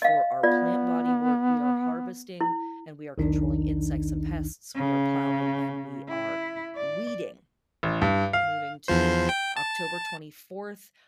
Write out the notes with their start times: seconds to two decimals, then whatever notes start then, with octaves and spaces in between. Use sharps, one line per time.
0.02 D#5 F5
0.43 B3 F4 D5
2.41 E4
3.18 B1 E2 D#3 D4 D#4
4.75 C#3
6.08 E4
6.75 D5
7.83 A1
8.02 G2
8.33 F5
8.88 E2 F3 C5
9.29 G5
9.56 A5